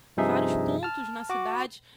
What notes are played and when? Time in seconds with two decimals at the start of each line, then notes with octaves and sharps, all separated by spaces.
0.17 G2 C3 F3 D#4 G#4 E5
0.83 A5 F6
1.30 F#4 D6